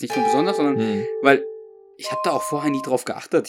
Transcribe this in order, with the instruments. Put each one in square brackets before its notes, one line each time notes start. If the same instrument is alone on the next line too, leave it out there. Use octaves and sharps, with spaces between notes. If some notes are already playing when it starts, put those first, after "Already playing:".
[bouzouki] G4 G5 G#5 [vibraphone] A4
[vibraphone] D#5 C6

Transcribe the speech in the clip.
Nicht nur besonders, sondern Hm. weil ich habe da auch vorher nie drauf geachtet.